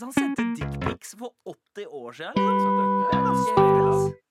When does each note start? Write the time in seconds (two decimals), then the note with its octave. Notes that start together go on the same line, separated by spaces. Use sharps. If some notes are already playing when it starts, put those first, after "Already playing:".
0.17 C#4
0.38 A#3
0.61 C#2
0.81 A#1 F2
2.36 G3 B4
3.12 C2
3.57 G1 G4